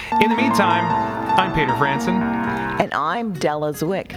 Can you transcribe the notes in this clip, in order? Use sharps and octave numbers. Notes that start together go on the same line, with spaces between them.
A#3 A5
A#5
A2
C6
A2
A#5
C2 A5
C2
A5
C2
C2 A#5
A#3
C2
C2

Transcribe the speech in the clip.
In the meantime, I'm Peter Franson. And I'm Della Zwick.